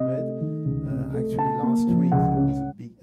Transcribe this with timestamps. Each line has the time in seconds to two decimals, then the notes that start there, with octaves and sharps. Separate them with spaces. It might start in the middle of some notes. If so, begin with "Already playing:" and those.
Already playing: C3 D#5
0.16 A3
0.41 D#3
0.65 C#2
0.90 C3
1.14 A3
1.39 C#3 A5
1.63 A#3
1.87 F3
2.12 C#2 F#5
2.37 C#3